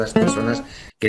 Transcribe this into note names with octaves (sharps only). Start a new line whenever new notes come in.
A3
F3
C#4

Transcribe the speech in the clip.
las personas que